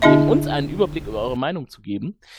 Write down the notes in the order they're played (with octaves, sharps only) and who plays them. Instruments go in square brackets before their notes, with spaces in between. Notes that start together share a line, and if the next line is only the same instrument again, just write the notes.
[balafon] D3 D4 E4 D#5 E5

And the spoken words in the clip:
geben, uns einen Überblick über eure Meinung zu geben.